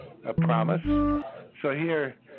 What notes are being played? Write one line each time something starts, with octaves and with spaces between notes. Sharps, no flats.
E3
G1 D4